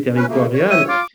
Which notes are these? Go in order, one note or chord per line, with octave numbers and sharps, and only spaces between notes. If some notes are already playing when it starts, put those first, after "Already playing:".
C#4 B4
C#3 A3 A#3
C#5
E5 D#7
F4 D6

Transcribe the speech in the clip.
territoriales.